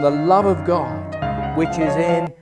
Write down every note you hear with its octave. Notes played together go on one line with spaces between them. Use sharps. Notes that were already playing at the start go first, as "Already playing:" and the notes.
Already playing: F5
D#3
D#3
F#2
D#3
D#3
F#2
D#3
D#5
C#2 F5
C#3
F#5
C#2
F5
F3
D#5
F3 C#5
F3
F5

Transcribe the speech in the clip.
the love of God which is in